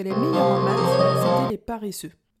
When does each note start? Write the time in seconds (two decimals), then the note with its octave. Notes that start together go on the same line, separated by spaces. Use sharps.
0.11 C2
0.33 C3 F3
0.55 C2
0.70 G#4
0.77 C3 F3 A#4
0.84 C5
0.92 C#5
0.99 C2 D#5
1.22 C3 F3